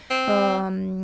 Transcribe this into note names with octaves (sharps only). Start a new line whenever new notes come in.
C4